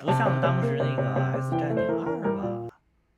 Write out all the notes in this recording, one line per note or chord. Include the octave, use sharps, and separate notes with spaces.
C3 A5
C3
C3
A#3
C3
C3
C3
C3
E3 G5
A3
C5
E3 A#4
E3 A#4
G3 A#4
A#2 D5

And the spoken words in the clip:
不像当时那个 S 战警二吧。